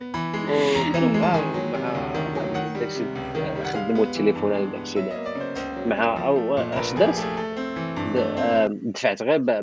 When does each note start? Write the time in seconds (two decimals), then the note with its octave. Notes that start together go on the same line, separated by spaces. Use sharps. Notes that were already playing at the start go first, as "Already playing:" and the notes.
Already playing: B3
0.14 E3 B5
0.34 G#3
0.54 C3
0.74 E2 A#5
0.94 E3
1.14 G#3
1.23 A5
1.34 D#3 G#5
1.54 F#3
1.74 C3
1.95 D2
2.15 D#3
2.35 F#3
2.54 D#3 F#5
2.75 G3
2.95 C3
3.15 C#2
3.35 D#3
3.55 G3
3.65 F#5
3.75 G#3 F5
3.95 B3
4.15 E3
4.35 G2
4.55 G#3
4.76 B3
4.96 F#3 E5
5.11 A#3 D#5
5.26 D5
5.35 C#3
5.40 C5
5.56 C#2 C5
5.76 F#3
5.97 A#3
6.16 F3
6.36 A3
6.57 A#2
6.72 A#4
6.76 A#1 B4
6.96 F3 G#4
7.06 G4
7.16 A3
7.22 G#4
7.36 A3 A4
7.57 C4
7.76 E3
7.96 G2
8.16 A3
8.37 C4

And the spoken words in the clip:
وكانوا بغاو مع داكشي خدموا التليفونات وداكشي داز مع أو أش درت؟ دفعت غير